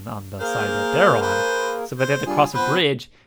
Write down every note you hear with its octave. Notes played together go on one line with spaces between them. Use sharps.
A#3 G#4 A#4 C5 F5
B4 C5
C5
G3 D4 F4 G#4
F3 B3 C4 B4 C5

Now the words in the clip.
on- on the side that they're on. So but they have to cross a bridge,